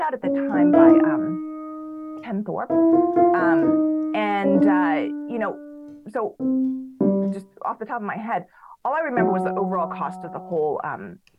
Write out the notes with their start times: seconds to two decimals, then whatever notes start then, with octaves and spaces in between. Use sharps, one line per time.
0.23 C#4
0.53 D4
0.73 E4
0.85 D#4
2.70 E4
2.93 F4
3.16 F4
3.39 E4
3.62 D#4
4.43 C#4
4.55 D4
6.40 C4
7.00 G3
9.17 F#3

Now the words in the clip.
out at the time by um, Ken Thorpe. Um, and, uh, you know, so just off the top of my head, all I remember was the overall cost of the whole um,